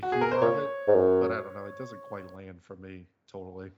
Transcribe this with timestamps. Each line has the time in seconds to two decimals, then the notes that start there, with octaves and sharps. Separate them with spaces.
0.03 F#4
0.12 G#4
0.21 A#4
0.31 C5
0.41 A#2 C#5
0.87 G#2
0.95 F#2